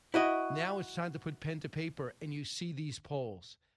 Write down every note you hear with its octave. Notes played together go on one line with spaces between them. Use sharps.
E4 F#4 D#5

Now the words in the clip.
now it's time to put pen to paper and you see these polls.